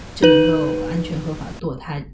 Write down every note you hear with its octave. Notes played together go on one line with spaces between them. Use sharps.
D#4 B4 F#7